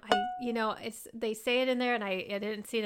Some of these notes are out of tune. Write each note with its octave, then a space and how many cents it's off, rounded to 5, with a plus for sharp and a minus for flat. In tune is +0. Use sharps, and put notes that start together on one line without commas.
F#5 -20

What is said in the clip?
I, you know, it's they say it in there, and I, I didn't see it